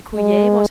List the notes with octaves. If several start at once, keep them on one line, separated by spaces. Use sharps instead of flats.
G#3